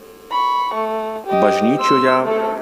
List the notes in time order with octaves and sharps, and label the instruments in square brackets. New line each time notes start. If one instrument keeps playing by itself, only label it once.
[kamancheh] B5 C#6
A3
G4 D#5
C6 E6
A3 A4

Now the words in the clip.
Bažnyčioje